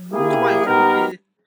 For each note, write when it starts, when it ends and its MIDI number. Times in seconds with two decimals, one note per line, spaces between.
0.13 0.64 58
0.13 0.64 64
0.13 0.64 67
0.13 0.64 68
0.66 1.07 59
0.66 1.07 63
0.66 1.07 67
0.66 1.07 70